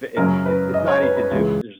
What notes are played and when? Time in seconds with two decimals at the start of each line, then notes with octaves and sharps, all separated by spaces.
0.16 F#2 C#3 F#3 C#4 A#4
0.46 B4
0.74 D#5
0.88 C#5
1.02 B4
1.17 B4
1.31 C#2 C#3 E3 G#3